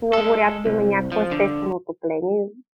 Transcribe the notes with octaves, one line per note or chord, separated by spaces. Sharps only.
G#3 A4
C2
F3
D3